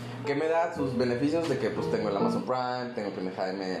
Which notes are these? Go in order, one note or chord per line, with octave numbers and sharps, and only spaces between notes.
A4
F#2 B4
C2 F#2 E3 G#4 A#4
B2 F3 A#3 A4 E6